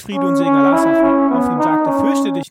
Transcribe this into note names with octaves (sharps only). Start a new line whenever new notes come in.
C#4
C#4
E4
C#4
B3
D#4
C#4